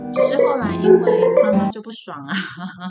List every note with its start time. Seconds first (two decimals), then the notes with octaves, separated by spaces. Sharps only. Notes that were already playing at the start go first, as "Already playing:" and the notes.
Already playing: D#3 G3 B3
0.16 C5 D5
0.39 B4 C#5
0.61 F3 G#3 C4 E4
0.84 F#4 G#4
1.07 A4 B4
1.22 A#4 C5
1.37 C5 D5
1.52 E3 G3 C4 D#4